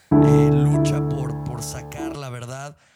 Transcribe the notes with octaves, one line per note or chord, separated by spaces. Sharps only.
D2 D3 A3 E4
E4
E4